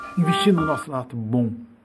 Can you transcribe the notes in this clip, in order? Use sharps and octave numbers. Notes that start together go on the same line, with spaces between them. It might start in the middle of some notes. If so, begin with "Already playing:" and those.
Already playing: D6 F6
G4
D6 F6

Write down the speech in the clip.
investir no nosso lado bom,